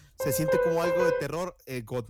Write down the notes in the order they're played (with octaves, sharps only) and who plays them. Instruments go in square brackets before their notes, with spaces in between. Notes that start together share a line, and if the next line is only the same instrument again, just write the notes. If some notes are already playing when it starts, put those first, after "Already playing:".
[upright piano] C5
C5
B4
C5
B4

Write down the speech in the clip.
se siente como algo de terror, eh, God.